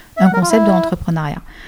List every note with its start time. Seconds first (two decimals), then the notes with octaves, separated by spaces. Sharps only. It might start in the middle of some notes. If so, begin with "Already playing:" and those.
0.17 E5
0.25 F#5
0.33 A#4
0.42 F4
0.50 E4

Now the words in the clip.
un concept de l'entrepreneuriat.